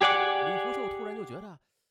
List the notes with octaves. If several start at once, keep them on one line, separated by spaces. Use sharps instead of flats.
G4 G#4 D5 F#5 D6